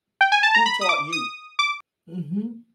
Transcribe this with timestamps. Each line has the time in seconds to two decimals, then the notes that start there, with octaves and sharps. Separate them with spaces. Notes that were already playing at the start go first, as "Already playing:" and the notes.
0.21 G5
0.32 G#5
0.43 A5
0.55 A#5
0.66 B5
0.81 D#6
0.89 D6
1.13 D#6
1.59 D6